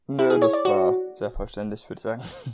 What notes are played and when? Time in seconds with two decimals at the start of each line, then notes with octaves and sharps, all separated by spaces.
0.19 E4
0.30 G#4
0.42 C#5
0.53 D5
0.65 F#4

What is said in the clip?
Nö, das war sehr vollständig, würde ich sagen.